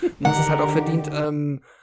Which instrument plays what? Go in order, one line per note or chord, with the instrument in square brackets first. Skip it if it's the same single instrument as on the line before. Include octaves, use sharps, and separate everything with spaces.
[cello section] D3 G4 [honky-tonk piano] D#3 [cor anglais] A#4 [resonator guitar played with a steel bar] F#5